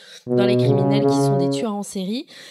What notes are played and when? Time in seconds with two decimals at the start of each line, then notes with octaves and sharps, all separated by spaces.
0.28 B2
0.65 C#3
1.02 C#3